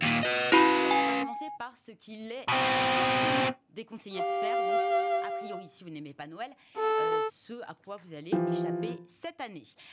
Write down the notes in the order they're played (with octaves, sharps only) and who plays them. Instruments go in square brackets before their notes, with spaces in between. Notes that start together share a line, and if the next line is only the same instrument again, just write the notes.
[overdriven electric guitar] D#2 A#2
B4 D#5
[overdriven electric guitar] C#4 B4 [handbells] E4 F#4 B5
[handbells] G#5
[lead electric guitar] B2 C4
[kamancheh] G4 F5
A4
[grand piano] E3 F3 G4